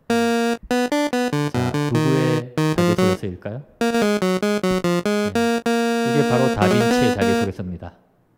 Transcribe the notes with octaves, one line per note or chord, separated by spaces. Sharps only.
A#3
B3
D4
B3
D3
B2
D3
D#3
D#3
F3
F#3
A#3
A#3
G#3
F#3
G#3
F#3
F3
G#3
A#3
A#3
F#3
G#3
A#3
B3
A#3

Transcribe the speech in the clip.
예. 자, 누구의 자기소개서일까요? 예. 이게 바로 다빈치의 자기소개서입니다.